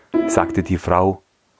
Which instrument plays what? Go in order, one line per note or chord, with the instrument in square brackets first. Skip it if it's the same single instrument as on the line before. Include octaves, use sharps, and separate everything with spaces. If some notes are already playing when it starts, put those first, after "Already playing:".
[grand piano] E4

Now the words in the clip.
sagte die Frau